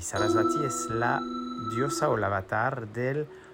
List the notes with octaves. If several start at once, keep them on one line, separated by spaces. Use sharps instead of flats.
B3 E4 F4 E6